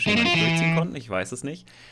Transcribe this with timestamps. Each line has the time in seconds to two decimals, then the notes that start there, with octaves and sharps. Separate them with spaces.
0.07 G#3
0.16 A#3
0.25 F4
0.34 E3